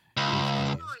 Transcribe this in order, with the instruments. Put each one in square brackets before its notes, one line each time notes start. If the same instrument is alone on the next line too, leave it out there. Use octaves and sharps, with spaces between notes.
[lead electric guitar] C#2